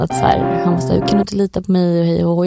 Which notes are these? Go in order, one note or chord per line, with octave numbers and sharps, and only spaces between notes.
C3 G5
F5
G5
G3 C#4 F4
C3
G3 C#4 F4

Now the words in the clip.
Att så här, han var såhär, kan du inte lita på mig och hej och